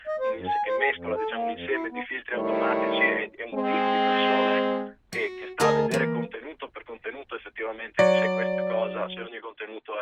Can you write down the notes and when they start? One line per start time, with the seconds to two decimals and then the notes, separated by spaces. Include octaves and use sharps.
0.07 D#5
0.20 C5
0.35 F#2
0.48 G#5
0.67 C5
0.79 G#4
0.91 F2
1.15 A4
1.31 A#3
1.51 F2
1.70 E4
1.90 B3
2.35 D#3 G3 A3 E4 C#5
3.55 G#3 C4
5.13 F#4
5.60 D2 G#4 A#4 D#5 G#5 A5
5.91 E3 A#3
7.99 F#3 D5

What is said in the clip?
un, che mescola diciamo, un insieme di filtri automatici e, e un team di persone che, che, sta a vedere contenuto per contenuto effettivamente se questa cosa, se ogni contenuto